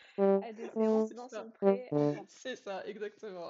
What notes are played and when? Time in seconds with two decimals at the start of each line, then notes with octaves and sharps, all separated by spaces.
0.19 G3
0.77 A3
1.63 G3
1.92 D3